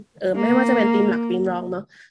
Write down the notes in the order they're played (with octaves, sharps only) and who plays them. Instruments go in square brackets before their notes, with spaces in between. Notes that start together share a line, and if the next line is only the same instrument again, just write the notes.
[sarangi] A#3